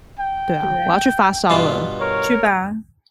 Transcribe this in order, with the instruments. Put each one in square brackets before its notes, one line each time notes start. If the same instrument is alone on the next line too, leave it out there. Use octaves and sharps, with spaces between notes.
[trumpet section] G5
[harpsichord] G2 B2 F4
[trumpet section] A#4 C#5